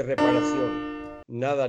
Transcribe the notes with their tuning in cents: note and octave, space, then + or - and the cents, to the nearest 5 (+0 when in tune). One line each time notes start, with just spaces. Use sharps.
D4 +30 F4 +15 A#4 -35